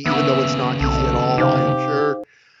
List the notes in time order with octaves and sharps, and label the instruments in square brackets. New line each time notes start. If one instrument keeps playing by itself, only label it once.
[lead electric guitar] D#2 C#3 [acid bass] B3 [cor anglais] E5
[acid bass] B1 [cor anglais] A4
[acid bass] C3 [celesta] D#4 C5 F5 [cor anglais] G4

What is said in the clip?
even though it's not easy at all i am sure